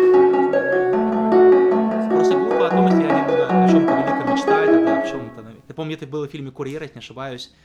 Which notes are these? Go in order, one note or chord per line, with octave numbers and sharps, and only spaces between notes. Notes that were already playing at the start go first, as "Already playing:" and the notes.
Already playing: F#4
C#4
C#4
C#5
F#4
A3
A3
F#4
C#4
A3
A3
F#4
C#4
B4
F#3
E4
C#4
B4
F#3
E4
C#4
C#4
C#4
G#4
E4
C#4